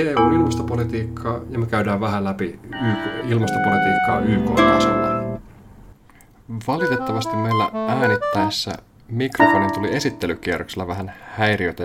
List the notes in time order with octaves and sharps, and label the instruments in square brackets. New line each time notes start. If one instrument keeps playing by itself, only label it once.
[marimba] E2 A#2 B3 E4 G#5
[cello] D4 E4 [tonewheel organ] G5 A#5 F#6
[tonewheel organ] D#3 G#3 C4 [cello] F#3 [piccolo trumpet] F#5
[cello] D2 B3 [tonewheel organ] A#2 G3
[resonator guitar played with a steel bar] D4 E4 C5 [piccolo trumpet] E6
[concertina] B4
C4
E4
C6
A3
B4
D5
D#4
[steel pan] D4 E4 A#5